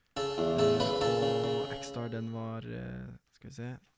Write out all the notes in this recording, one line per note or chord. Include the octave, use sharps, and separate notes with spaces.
C#3 A4 A5
E2
C#3 A4 A5
C#3 B4 B5
C#3 A4 A5
C#3
C#3